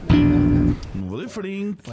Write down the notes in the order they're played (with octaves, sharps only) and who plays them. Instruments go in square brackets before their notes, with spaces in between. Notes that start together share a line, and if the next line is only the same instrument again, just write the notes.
[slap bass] A#1 E2 B2 D4